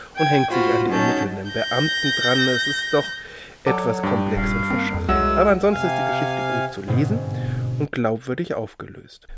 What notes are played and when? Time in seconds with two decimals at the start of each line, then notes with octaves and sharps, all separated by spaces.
0.16 G5 G#6
0.50 F4 F#4 C5 B5
0.89 F#3 C#4 D#4 A5 G6
1.51 G6 A#6
3.66 F#3 A4 D5 F#5 D6
4.03 G2 D4 G4
4.36 D#1 F5
4.70 A#3 C4
4.94 F2
5.09 C2 F#3 G#3 E5 F#5 E6
5.72 C3 F5 G#5
6.87 G1 G#2 B2 C4 B4 C5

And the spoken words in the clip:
und hängt sich an die ermittelnden Beamten dran. Es ist doch etwas komplex und verschachtelt. Aber ansonsten ist die Geschichte gut zu lesen und glaubwürdig aufgelöst.